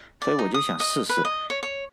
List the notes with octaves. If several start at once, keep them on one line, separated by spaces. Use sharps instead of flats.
D5
D#4
D#6
D#5
B4
D#5
C#5
C#5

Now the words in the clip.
所以我就想试试，